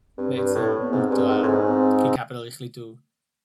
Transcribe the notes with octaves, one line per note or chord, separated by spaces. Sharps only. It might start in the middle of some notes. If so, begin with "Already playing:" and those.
G2 C4
G2
A2
B3
G#2 C4
G2
G#2
A2
G#2
C4